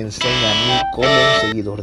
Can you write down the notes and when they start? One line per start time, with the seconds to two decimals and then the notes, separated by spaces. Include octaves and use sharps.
0.22 D3 E4
0.69 G5
1.03 F#2 A4 D5 E5 A#6